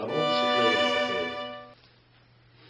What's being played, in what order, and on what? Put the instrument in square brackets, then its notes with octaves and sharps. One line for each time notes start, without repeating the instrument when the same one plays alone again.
[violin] B3 D5